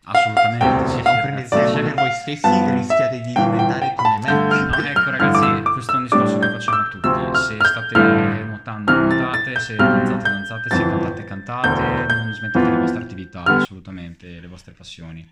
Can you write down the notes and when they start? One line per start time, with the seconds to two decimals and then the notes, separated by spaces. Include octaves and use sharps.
0.15 F5
0.37 F5
0.61 E1 D2 C3 G5
1.06 F5
1.52 B1 B2 A3 D5
1.98 F5
2.44 G2 F3 B3 A5
2.90 E5
3.36 G1 G2 E3 G5
3.59 G5
3.82 G5
3.99 B5
4.05 A5
4.28 G2 D3 A3 G6
4.51 F6
4.73 G6
4.96 F6
5.19 A1 G2 D3 F6
5.35 D6
5.43 E6
5.66 D6
5.89 E6
6.12 A2 G3 D4 D6
6.43 G6
6.68 D6
6.73 E6
7.04 D2 C3 F3 C4 E6
7.34 F6
7.61 F6
7.65 G6
7.95 A1 G2 D3 A3 E4 F6
8.87 C2 C3 E3 F6
9.11 A6
9.34 A6
9.56 G6
9.79 B1 B2 G3 C4 F6
10.25 G6
10.71 G1 F2 E3 A6
11.64 E1 D2 D3 G6
12.10 G6
12.55 F2 E3 B3 F4
13.46 D3 G3 B3 F6